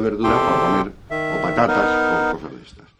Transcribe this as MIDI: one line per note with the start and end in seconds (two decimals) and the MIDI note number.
0.24 0.82 40
0.24 0.82 48
0.24 0.82 67
0.24 0.82 69
0.24 0.82 79
0.24 0.82 84
1.11 1.64 51
1.11 1.64 76
1.68 2.32 59
1.68 2.32 63
1.68 2.32 70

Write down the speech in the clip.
verdura para poner, o patatas, o cosas de estas.